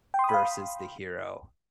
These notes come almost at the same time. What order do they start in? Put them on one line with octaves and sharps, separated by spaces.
G5 C6 D#6 B5 F5